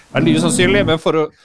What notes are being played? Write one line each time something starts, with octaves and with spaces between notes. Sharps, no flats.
C3 E3 G3 G#3 A#3 B3
A#1 G2 A#2 C#3 B3 C#4